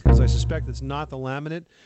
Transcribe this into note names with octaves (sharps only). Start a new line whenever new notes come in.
C2 A#2